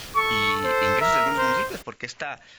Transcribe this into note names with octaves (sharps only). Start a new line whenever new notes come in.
A4 C#6
C5
A#4 E5
C5